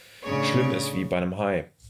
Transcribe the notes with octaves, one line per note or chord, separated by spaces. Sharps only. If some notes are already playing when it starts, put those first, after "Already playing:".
A2 C#3 D4 G#4 C#5 C#6